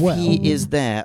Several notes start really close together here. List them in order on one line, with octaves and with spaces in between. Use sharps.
A2 G3 D3 F#2